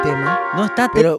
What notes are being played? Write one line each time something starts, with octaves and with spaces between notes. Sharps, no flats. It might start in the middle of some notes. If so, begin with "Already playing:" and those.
Already playing: C#4 F4 G4
A#4
F4 C#5